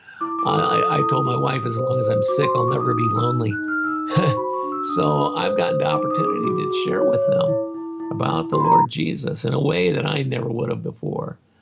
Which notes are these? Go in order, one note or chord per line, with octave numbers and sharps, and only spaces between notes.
E4 D6
D6
A4
D#6
A4 D#6
E4 D#6
G4
G4
C5
C5
F#4 D6
C6
F#4 C#6
D6
D#4 D#6
D#6
D#4
E6
D#4
F#6
D#4
F6
D#4 E6
C5 C#6
F#4 B5
C#6
D4
E6
D4 D#6
B4
C5
C5
D#4 D6
D#6
G#4
D6
F#4 D6
F#4
C#5
C#5
E4
E4
E4
E4
G4 C6
B5
A#5